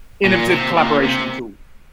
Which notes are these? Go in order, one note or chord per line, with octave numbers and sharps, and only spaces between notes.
A#2
C3
A#2
C3